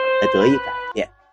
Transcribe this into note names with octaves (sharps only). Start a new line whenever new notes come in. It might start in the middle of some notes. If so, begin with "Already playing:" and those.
Already playing: C5
B4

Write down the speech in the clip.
才得以改变。